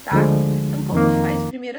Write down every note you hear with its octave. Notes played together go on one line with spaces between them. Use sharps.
D2 D3 F3 G#3
F2 D#3 A#3